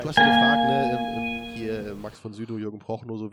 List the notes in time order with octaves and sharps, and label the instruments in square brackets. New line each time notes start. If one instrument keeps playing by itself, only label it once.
[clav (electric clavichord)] A#3 [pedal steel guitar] G#5